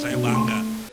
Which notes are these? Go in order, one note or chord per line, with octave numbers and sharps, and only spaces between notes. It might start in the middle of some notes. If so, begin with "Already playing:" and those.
Already playing: D4
B2
A3
C6